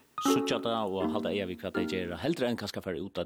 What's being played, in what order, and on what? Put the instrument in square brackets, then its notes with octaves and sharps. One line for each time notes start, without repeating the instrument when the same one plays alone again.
[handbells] D#6
C#4 F#4 A4 E6
A#3 D#4 G4
A#3 D#4 G4 F6